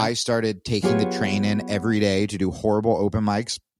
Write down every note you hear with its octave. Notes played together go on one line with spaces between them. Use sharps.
F#3 B3 F4 G4 G#4 C#5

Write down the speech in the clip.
I started taking the train in every day to do horrible open mics